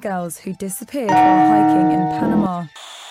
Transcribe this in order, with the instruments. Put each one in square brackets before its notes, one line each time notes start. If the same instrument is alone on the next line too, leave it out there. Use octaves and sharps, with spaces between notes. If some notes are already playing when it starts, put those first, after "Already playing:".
[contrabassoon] D#3 [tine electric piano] F#5 A#5
[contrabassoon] E1